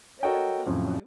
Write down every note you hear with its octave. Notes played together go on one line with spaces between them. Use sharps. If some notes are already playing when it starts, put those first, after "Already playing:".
F#4 A4 A#4 C#5 D#5 G5
F2 A2 C#3 F3 F#3